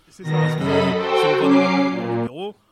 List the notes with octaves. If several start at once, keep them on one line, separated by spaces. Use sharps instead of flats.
B2 D#3 A#6
F#2 F#3 A4 D#5 B5
F#4 A4 C5 G5
F#3 C#4 D6 C7
A#2